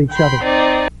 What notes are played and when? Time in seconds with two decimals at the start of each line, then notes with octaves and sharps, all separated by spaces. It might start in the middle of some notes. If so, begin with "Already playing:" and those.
0.11 G5 B5 C6
0.43 C4 D#4 D5